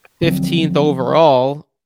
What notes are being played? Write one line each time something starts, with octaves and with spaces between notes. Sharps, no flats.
D3 F3 F#3 C4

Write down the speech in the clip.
15th overall,